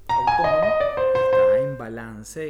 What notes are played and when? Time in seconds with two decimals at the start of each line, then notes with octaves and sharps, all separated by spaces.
0.09 A#5
0.27 G#5
0.44 D#5
0.62 D#5
0.80 D5
0.97 C5
1.15 C5
1.33 C5